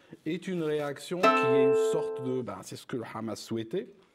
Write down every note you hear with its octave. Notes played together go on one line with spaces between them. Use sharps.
C4 A4 E5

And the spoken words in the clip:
est une réaction qui est une sorte de, ben, c'est ce que le Hamas souhaitait.